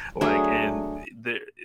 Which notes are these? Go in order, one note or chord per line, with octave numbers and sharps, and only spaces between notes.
F#3 A3 D4 G#4